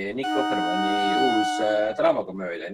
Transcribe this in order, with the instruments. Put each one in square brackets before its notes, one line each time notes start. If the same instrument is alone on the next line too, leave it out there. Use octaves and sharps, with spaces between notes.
[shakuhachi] D#4 [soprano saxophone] F#5